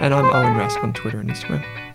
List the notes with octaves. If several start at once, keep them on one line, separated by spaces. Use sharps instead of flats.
G#4
C5
F5
A4
G#4